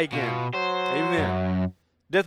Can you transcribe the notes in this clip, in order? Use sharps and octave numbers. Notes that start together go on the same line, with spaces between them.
B2 F4
F#3 C5
F#2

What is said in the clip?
again. Amen. Death